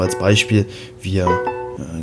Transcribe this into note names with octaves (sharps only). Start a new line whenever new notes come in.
F#4 B4 A5
F#4 B4 B5
A5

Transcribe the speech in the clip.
als Beispiel, wir äh,